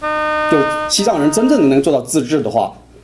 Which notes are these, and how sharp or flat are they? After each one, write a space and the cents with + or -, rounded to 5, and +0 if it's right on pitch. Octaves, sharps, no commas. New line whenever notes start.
D#4 -35
D#4 -5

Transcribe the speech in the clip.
就是西藏人真正的能做到自治的话，